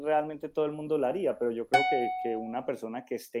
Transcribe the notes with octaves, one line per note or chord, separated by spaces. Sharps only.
F#5